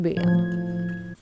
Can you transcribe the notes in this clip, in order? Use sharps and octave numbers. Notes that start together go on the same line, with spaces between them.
A2 F3 G#6